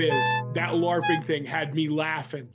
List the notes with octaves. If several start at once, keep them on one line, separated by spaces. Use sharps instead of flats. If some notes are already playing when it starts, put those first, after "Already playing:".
Already playing: B2
G#3 A5
A3
G#5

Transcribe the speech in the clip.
is, that LARPing thing had me laughing